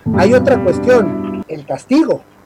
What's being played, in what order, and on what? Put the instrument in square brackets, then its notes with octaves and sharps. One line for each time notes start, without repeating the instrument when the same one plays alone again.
[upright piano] A2
[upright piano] G2 B2 [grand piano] G3
[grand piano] F2
G3
D4
E4
E4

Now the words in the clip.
hay otra cuestión, el castigo.